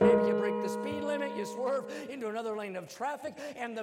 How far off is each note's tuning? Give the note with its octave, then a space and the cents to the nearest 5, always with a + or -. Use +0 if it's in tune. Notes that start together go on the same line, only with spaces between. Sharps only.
G#3 +15 A#4 +45 D#5 +0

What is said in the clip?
Maybe you break the speed limit, you swerve into another lane of traffic, and the